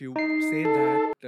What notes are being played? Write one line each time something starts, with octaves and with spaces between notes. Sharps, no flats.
D#4 C7
A4